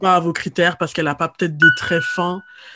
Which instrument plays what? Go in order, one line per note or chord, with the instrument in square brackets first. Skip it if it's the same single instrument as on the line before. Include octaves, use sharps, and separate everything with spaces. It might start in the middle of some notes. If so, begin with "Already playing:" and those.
[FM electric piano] F#6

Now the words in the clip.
pas à vos critères parce qu'elle a pas peut-être des traits fins.